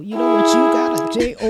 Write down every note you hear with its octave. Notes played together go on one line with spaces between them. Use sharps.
E4 G#4